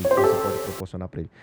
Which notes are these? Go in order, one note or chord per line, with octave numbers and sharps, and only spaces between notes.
C#5
C5
G4
A4